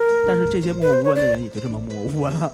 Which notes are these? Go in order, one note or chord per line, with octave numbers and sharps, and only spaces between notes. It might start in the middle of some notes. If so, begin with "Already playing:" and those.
Already playing: A#4
B4
C5
C#5
D5